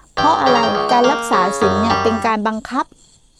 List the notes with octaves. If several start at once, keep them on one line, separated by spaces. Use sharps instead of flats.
G2 G5
C#3 G5
A#5
G5
C#2
G5
A#3
C#3
F#2
G3